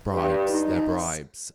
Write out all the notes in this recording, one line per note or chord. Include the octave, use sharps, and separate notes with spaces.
G2
D#4